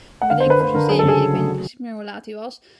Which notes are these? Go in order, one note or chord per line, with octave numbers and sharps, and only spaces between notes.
F#5
D3 F5
C5
D3 B4
D3 B4
D3 A#4
F#3 G#4
A4
C#3
G#4
F#3
F#3
F#3